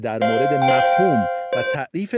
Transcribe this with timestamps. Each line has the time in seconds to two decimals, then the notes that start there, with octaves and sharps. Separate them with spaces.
0.21 C5 F5
0.62 G5
0.68 C5 F5
1.53 C5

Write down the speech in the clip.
در مورد مفهوم و تعریف